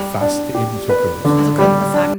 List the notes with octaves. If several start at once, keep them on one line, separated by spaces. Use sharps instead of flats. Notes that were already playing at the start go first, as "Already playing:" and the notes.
Already playing: G3
D4
G4
B4
D3
G3
D4